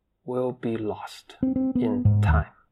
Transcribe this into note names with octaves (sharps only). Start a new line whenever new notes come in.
C4
C4
B3
G#2
D#2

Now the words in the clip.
will be lost in time,